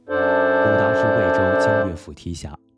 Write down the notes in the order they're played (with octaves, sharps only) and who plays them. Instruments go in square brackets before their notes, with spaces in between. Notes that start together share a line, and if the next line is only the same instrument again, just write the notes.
[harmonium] F#2 D4 A4 C5 D5